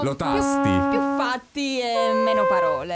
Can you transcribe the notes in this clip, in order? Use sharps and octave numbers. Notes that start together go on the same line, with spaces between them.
C#4
C5